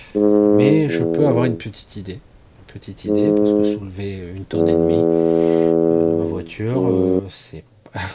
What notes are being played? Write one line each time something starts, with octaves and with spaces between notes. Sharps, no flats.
G#2
E2
G#2
E2
F#2